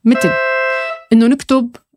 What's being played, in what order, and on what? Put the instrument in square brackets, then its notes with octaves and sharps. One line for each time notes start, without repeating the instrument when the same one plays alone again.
[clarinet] C5 [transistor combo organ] E5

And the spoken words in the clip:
مثل إنه نكتب